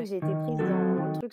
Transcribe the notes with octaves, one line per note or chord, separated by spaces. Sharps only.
D#3
F#3 C4 F#4 A4
D#3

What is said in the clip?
que j'ai été prise dans, dans, le truc